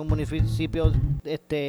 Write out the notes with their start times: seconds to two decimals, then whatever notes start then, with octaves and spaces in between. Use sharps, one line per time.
0.09 A2
0.39 A2
0.84 A#2
0.94 C3
1.03 D3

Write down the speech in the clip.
un municipio este,